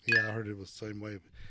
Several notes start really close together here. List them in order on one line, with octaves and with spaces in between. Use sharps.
D#7 G#6 A6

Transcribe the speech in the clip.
Yeah, I heard it was the same way,